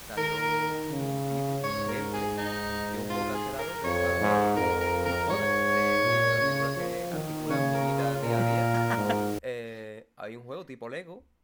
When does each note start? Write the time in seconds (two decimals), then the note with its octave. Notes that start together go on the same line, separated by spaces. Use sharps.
0.17 D#3 A#4
0.91 C#3
1.64 G#2 C#5
1.88 A#4
2.13 G#4
2.38 D#4
3.10 F4
3.34 G#4
3.58 A#4
3.84 F2 C#5
4.20 G#2
4.56 F2 A#4
4.81 A#4
5.05 A#4
5.30 G#2 C#5
6.03 A#2
6.40 C#3
6.76 F3
7.13 D#3
7.50 C#3 C#5
7.74 A#4
7.98 F4
8.23 A#2 A#4
8.97 G#2